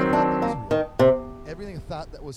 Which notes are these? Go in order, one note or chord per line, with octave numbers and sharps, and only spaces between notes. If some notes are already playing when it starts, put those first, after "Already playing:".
Already playing: D#3 F#3 C4
D4
A#3
D#3
C3